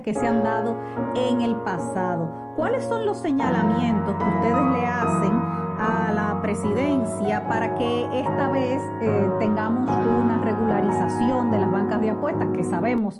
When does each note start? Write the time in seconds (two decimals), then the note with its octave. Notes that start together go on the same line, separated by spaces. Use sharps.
0.15 A#2 A#3 C#4 G#4
0.43 G#4
0.96 A#2 A#3 C#4 A#4
1.37 A#4
1.77 A#2 A#3 C#4 G#5
2.58 A#2 A#3 C#4
3.39 F#2 E3 A#3 A#5
4.20 F#2 E3 A#3 B5
4.54 D#6
4.62 C#6
5.02 F#2 E3 A#3 D#6
5.82 F#2 E3 A#3 D#6
6.23 C#6
6.63 G#2 D#3 F#3 C#4 B5
6.84 E5
7.04 E5
7.25 F#5
7.45 G#2 D#3 F#3 C#4 G#5
7.85 C#6
8.26 G#2 D#3 F#3 C#4 A#5
9.06 G#2 D#3 F#3 C#4
9.88 G#2 D#3 F#3 B3 G#5
10.63 G#5
10.68 G#2 D#3 F#3 B3 F#5
10.89 A#5
10.95 G#5
11.22 B5
11.49 G#2 D#3 F#3 B3
12.31 G#2 D#3 F#3 B3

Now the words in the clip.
que se han dado en el pasado. ¿Cuáles son los señalamientos que ustedes le hacen a la presidencia para que esta vez eh, tengamos una regularización de las bancas de apuestas, que sabemos